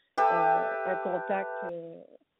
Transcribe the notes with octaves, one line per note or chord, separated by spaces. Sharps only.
G4 A4 B4 E5